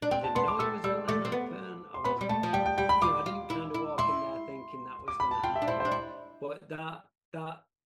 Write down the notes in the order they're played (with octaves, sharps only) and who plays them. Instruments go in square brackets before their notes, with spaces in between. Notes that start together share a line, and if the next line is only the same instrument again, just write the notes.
[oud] D4
[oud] C4 [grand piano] G5
[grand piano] A5
[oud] B3 [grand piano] C6
[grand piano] D6
[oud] A3 [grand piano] E6
[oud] G3 [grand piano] E6
[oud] A3 [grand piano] D6
[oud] C4
B3
[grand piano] C6
[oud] B3 [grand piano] B5
[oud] G3
[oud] A3 [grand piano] A5
[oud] F3
[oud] G3 [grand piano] G5
[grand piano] G5
[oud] G3 [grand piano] G5
[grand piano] B5
[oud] F4 [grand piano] D6
[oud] F4
E4
E4
[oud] E4 [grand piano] C6
[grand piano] D6
B5
A5
[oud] F4 [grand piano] G5
[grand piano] E5
[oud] D4
[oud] E4 [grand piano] C5
[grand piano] C5
[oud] D4
E4